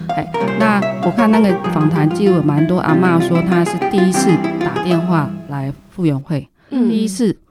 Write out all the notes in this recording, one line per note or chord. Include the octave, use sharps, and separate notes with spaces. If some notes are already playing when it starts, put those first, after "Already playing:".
Already playing: E2 E3 G3
F5
A#4
C2 A#2 G3 C#4
C5
C#5
E5
F5
C#5
A#4
G4
G2 F3 G#3 G#4
G#4
G4
F4
F4
E4
C3 E3 G3 F4
E4
F4
E4
F4
G#4
G4
F4
G2 E3 G3 C4 G4
G#4
E4
F4
G#4
E5